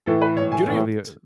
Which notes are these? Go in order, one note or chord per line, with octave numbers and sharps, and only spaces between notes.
A2 E3 A4
B4
C#5
G#5
A2 E3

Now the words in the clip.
Ja, där har vi ju,